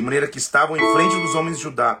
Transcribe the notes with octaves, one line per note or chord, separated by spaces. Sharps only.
E4 A4 C#6 B6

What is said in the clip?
maneira que estavam em frente dos homens de Judá